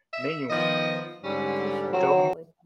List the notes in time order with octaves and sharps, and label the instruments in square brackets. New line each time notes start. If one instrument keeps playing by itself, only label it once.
[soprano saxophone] E5
[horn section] D#3 F3 B3 [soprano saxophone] D#5
[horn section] G#2 D3 G3 [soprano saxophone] C#4
[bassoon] F#3 [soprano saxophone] C4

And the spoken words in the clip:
nenhum. Que show então,